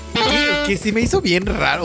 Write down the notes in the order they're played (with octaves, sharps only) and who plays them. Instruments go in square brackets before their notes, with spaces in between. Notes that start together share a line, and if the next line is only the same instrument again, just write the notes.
[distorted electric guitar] A#3
A4
C4
D4